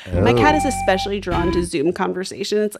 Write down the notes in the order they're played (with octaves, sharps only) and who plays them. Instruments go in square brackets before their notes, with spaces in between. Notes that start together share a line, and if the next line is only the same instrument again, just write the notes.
[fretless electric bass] G#1 F#2 F3
[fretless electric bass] F#1 F#2 [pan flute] G5
[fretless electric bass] F#1 C#2 [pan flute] E4